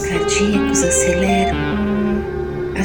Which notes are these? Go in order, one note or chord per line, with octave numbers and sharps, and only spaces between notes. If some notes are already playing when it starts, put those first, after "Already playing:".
G#4
C#4
C5
F5
D3
G#3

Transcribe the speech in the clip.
cardíacos aceleram, a